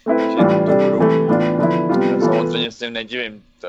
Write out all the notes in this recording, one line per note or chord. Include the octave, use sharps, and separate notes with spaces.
A3 C4 E4 B4
A2 E3 G3 D4 F4
C3 G3 D4 A4
C3 E3 A3
A2 E3 B3 D4 F4
D3 F3 B3 E4
C3 G3 B3 F4
E3 B3 F4 A4